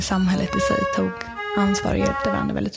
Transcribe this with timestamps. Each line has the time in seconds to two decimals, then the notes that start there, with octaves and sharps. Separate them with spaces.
0.12 F#6
0.26 D3
0.46 C#5
0.95 A#3
1.35 G#4
1.98 C#4